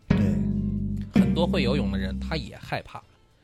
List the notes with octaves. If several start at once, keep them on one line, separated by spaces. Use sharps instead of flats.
G1 F#3 G#3
C2 F#3 G3 A#3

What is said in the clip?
对，很多会游泳的人他也害怕，